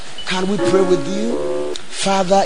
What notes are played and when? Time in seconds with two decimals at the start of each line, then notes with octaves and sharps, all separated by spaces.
0.18 F#7
0.58 C#4 E4 F4 C#5
1.30 D2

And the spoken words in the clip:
Can we pray with you, Father,